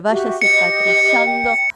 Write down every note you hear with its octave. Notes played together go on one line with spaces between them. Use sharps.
F#4 G4 E5
G4 D#5 C#7
G5